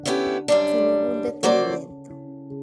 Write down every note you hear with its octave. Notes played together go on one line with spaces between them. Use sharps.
A3 B3 C#4 E4 G4
F#2 G3 D4
F#3 A#3 A4 C5 D5